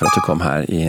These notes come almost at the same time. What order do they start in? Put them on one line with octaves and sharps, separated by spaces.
D#6 G#5 D6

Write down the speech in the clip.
for at du kom her i